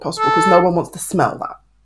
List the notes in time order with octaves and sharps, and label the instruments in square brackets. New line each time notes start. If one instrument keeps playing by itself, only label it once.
[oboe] A4